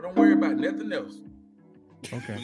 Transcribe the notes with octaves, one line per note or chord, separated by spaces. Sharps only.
G#3 C#4 D#4 A#4 F5